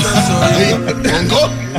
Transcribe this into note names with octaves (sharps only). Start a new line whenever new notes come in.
F#2 D3 G3 F#5
E5